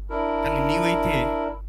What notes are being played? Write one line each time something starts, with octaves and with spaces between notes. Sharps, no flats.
D4 E4 A#4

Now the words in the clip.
కానీ నీవైతే